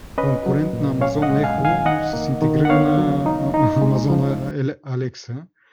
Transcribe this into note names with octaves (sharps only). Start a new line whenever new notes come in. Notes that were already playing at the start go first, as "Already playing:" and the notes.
C#4 B4 D#5
F#3
A#2
C#4 C#5 F5
D#5 F#5
G#3
F5 G#5
D#3
F5 G#5
D#4 D#5 F#5
A#3
D#3
F#5
B3 C#5 F5
F#3
D#4
D#4
G#3
F3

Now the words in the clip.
конкурент на Amazon Echo, но с интегрирана Amazon Alexa.